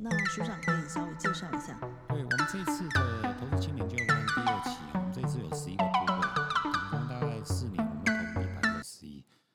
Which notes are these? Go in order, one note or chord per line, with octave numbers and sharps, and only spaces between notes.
E3 A6
B6
E6 A6
E3
B6
E3 E6 A6
D4
E3 E6 A6
D4
B2
B2
F#6
D4 E6 A6
D4
A6
F#2 D6 F#6
B3
F#2
F#2
B6
D3 E6 A6
D6 F#6
B3
F#5 B5
B3
F#3
D3
D3
F#3 E5 A5
F#5 B5
F#3 B5 E6
D6 F#6
D3 D6 F#6
D6
B5 E6
D4
D6 F#6
D3
D3
F#2
A3
A3 F#6 B6
F#2
A3 E6 A6